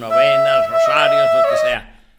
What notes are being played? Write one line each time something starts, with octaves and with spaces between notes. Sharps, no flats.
E5
E5
D#5
E5
C#5
D#5